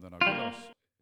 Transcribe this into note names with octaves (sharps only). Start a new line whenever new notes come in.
F4
G3
A#3